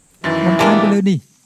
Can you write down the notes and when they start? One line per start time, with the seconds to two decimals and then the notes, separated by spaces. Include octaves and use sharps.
0.24 F#2 D#3 E3 A6
0.59 A#2 G#3 A#3 D4 G4 A5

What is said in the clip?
បន្ថែមពីលើនេះ